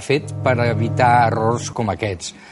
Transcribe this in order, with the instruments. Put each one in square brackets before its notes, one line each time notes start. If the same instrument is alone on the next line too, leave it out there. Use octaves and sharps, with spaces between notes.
[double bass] G#2 D3